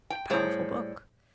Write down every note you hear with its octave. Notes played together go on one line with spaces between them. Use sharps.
G5
A2 G3 G#4 C5 C#5